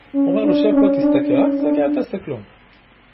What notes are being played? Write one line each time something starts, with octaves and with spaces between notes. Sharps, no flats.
C#4
D4
C#4
D4
C#4
D4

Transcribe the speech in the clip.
הוא אומר לו, שב פה, תסתכל, רק תסתכל, אל תעשה כלום.